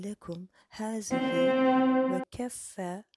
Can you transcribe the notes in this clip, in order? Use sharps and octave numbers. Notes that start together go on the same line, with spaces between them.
C4